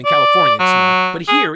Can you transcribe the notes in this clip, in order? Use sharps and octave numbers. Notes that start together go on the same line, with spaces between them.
D5
F#3
G#4